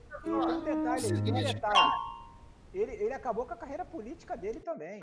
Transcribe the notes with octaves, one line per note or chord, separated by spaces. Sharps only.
E4
D#4
G#2
A5 A#5 C6 C#6